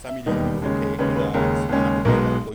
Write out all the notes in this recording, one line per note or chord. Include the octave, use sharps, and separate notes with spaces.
E5
E1 D#2 D#3 G3 B3 D#5
D#2 C#3 G#3 C#4
D#2 C#3 G#3 C#4 B4
B4
D#2 C#3 G#3 C#4 A#4
D#2 C#3 G#3 C#4
B1 B2 G#3 B3 A#4